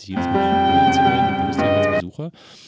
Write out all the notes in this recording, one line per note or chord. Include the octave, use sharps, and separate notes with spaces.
F2 G5
G3
F2
C#3
F2
G3
F2
C#3
G2 D#5
G#3